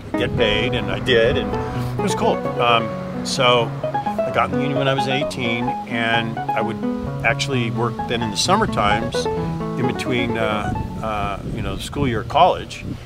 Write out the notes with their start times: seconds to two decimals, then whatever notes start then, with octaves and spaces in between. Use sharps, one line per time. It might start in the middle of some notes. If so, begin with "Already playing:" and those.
0.14 G#3 D#4
0.37 B3 B4
0.61 B2
0.83 B2
1.07 G#3
1.30 B3
1.53 B2 A4
1.75 B2
1.99 F#3 G#4
2.10 A4
2.22 B3 B4
2.33 C#5
2.45 C#3 C#5
2.57 B4
2.68 C#3 B4
2.80 C#5
2.91 F#3
3.14 B3
3.37 C#3
3.60 C#3
3.83 C#3 D#5
3.94 G#5
4.06 G#3 G#5
4.18 E5
4.30 F#2
4.53 B3
4.76 C#3 D#5
4.87 E5
4.98 G#3 G#5
5.11 F#5
5.21 F#2 D#5
5.44 B3 C#5
5.62 A5
5.67 G#3 G#5
5.91 B3
6.14 C#3 G#5
6.37 C#3 F#5
6.49 G#5
6.61 G#3
6.83 B3
7.07 C#3
7.29 C#3
7.53 B2
7.75 A3
7.98 E2 G#5
8.21 E2 A5
8.45 B2
8.68 A3
8.90 E2 G#5
9.02 C#5
9.14 E2 B4
9.25 A4
9.37 E3
9.60 A3
9.83 F#2 G#4
9.95 F#4
10.06 F#2 D#4
10.18 C#4
10.29 E3 A4
10.41 B4
10.52 A3 C#5
10.64 F#5
10.75 F#2 A5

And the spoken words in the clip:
get paid, and I did, and it was cool. Um, so I got in the union when I was 18, and I would actually worked then in the summer times in between, uh, uh, you know, school year college,